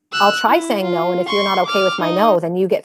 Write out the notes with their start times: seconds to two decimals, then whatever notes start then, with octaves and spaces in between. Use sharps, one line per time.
0.13 E6 F#6
0.48 E4
0.83 F4
1.27 C6 C#6
1.66 D6 F6
2.01 D#4 D#5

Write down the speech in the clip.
i'll try saying no and if you're not okay with my no then you get